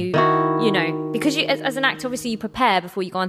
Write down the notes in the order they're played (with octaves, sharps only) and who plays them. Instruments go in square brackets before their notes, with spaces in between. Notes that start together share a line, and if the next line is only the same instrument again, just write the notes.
[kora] D#3 E4 F#4